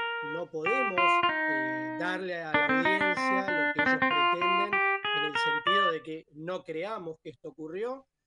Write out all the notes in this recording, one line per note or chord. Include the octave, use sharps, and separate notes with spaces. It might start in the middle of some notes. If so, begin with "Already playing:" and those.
Already playing: A#4
G4
F4
F4
D#4
D4
C4
D#4
D4
C4
D4
D4
C4
C4
F4
F4
G4
G#4
A#4
D5